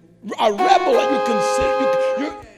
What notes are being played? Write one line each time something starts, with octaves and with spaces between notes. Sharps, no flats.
F4 F#4 F#5
G#4 C5